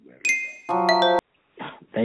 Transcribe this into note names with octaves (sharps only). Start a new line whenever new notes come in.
C7 D#7
F3 F#3
E5
C5